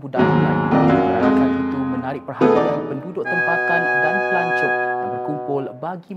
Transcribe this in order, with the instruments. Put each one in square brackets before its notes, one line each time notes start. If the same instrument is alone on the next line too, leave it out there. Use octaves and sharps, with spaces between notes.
[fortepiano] D#2 G#2 B2 F#3
A#1 F2 D#3 F3 D5 D#5
F#2 F#4 F5
F2 G#3
B2 E3 A3 B3 G#4 A4
D#4 D5 D6
[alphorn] B2 [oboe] G#5